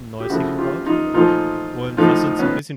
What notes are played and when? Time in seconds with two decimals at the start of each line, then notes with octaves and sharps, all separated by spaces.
0.20 G4
0.30 C#3 F3 A3 E4 F#4
0.58 F4 G4
0.86 D#4 F4
1.14 A#2 F3 A3 D#4 F4
1.97 A2 F3 A3 D#4 F4
2.39 B3 C#4